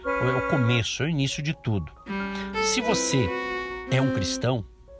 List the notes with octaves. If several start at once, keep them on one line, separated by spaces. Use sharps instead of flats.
C#4 B4 C#6 F6
G3
A4
C4 E4 B4
F#4
C4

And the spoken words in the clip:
É o começo, é o início de tudo. Se você é um cristão,